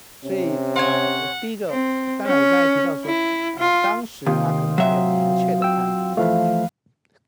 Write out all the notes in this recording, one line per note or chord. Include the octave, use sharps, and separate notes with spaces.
C3 C#4
C4 C#5 F#5 G#5
C4
C#4
E4
F4
D#2 C3 F4 G5 D#6
F#3 C4 C5 E5
G5 E6
E3 F3 A3 B4 F5